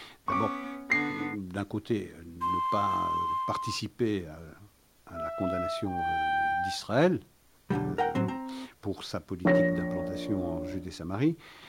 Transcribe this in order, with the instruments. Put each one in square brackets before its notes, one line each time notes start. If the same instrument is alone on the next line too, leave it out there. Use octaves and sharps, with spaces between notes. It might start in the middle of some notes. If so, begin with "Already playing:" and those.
[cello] B3 C#4 [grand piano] C#6 D6
[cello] D3 B3 [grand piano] A#6 C7
[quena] C6
[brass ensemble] E5
G5
[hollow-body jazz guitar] B1 E2 D3 G3
A#4 F#5 G5
A2 F#3 C4
C4 A#5
[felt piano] A#1 C#5 A#6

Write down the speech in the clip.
D'abord, d'un côté, ne pas participer à, la condamnation d'Israël, pour sa politique d'implantation en Judée-Samarie.